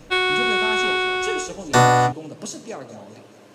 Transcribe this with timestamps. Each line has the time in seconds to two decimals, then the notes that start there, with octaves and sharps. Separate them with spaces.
0.12 F#4
1.74 B2 D4